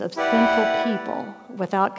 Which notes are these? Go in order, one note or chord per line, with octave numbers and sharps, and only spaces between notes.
E4 G4 B4 D5 F#5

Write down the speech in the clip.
of sinful people without